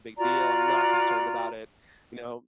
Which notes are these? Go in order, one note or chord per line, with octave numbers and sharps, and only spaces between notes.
F4 F#4 D5 A#5